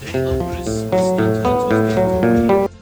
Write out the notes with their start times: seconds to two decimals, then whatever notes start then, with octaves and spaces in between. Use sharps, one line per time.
0.14 C3
0.40 F3
0.67 A2
0.92 F#3
1.18 A2
1.45 B3
1.71 A2
1.97 F#3
2.23 A#2
2.49 G3